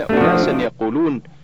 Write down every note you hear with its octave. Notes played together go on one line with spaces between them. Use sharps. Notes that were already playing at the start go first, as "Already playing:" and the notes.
F3 A3 D4 F#4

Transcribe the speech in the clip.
أناسا يقولون: